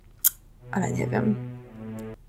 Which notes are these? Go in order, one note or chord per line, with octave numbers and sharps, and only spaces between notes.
B2
A2